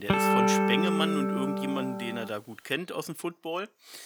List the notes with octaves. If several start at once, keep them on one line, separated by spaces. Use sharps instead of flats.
G3 A4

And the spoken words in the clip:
Der ist von Spengemann und irgendjemanden, den er da gut kennt aus dem Football.